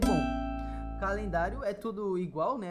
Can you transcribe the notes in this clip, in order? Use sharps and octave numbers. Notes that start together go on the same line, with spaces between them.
A1 B3 C#4 E5 G5